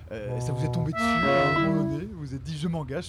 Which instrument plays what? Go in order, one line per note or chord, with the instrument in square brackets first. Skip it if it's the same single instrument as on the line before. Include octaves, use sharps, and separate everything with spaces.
[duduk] B2
[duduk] A#3 [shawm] E5
[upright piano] C#3 F4 [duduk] C#5
[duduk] G3 [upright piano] E4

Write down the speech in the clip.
Ça vous est tombé dessus à un moment donné Vous vous êtes dit, je m'engage,